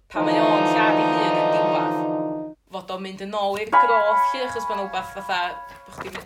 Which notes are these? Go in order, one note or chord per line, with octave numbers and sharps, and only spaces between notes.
D3 E3 F3 D#4
C#5 F5 G#5 B5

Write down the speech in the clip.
pan mae o'n lladd i hun yn diwad, fod o'n mynd yn ôl i'r groth lle, achos bod nhw'n beth fatha, chdi,